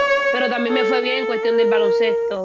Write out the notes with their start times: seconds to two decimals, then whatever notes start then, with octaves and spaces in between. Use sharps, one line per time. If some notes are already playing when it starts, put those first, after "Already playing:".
Already playing: C#5
0.69 A4
1.06 A4
1.43 A#4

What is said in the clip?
pero también me fue bien en cuestión del baloncesto.